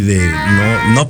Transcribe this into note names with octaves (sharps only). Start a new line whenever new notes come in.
D4
D#4
E4
F4
A#4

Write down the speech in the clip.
de, no, no